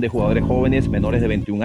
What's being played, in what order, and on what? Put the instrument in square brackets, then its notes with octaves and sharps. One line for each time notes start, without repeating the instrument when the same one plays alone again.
[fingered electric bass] E1 A1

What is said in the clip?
de jugadores jóvenes menores de 21